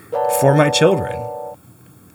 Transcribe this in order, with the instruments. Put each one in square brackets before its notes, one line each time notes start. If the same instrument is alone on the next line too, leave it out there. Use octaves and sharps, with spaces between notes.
[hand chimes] A#4 B4 C#5 D5 F#5 A5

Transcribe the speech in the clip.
for my children,